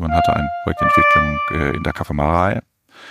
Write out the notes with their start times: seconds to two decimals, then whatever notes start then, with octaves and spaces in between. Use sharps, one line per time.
0.10 F5
0.79 D5